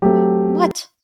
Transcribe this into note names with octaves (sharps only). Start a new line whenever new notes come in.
F#3 A3 C4 G4